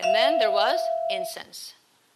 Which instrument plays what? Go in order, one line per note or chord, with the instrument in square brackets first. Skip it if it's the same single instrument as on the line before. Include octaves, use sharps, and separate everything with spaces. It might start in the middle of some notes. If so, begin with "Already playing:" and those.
[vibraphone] E5 F5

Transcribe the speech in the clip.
and then there was incense,